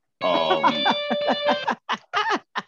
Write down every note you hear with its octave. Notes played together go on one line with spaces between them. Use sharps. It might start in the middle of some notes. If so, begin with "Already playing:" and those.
C#5
D5
D5
C5